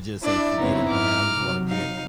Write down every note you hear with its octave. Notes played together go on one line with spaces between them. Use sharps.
D4 E4 D5
F#1 B3 C4 D#4 B4 C#5
G#2 D6 F6
C3 F#3
D#4 F5